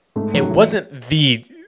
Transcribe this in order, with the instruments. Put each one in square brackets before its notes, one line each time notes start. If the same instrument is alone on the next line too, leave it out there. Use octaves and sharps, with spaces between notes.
[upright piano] G#2 [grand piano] A3
[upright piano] D#3 F#3 C#4 F#4
E3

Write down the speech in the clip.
it wasn't the